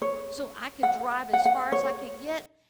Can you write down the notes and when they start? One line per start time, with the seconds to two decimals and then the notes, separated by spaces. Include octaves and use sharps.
0.02 C#5
0.83 F#5
1.33 F#5
1.45 F#5
1.72 C#5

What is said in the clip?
So I could drive as far as I could get,